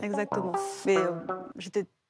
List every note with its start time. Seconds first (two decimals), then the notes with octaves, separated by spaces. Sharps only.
0.13 C#4
0.32 C2
0.54 G4
0.96 E3
1.29 F#3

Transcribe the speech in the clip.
Exactement. Mais j'étais